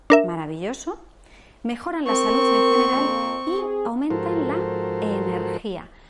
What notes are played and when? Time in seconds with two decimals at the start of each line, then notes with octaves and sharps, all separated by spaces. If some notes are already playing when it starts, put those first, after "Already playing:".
0.10 D4 A#4 E5
2.06 C4 A#4 C#6
2.90 F2 A#3
3.56 G#4
4.10 G#2 F3 F#4 A4 A#4 C5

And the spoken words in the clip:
maravilloso, mejoran la salud en general y aumentan la energía.